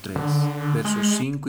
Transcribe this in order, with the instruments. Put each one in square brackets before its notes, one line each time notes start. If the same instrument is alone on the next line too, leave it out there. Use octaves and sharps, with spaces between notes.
[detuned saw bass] D3
G#3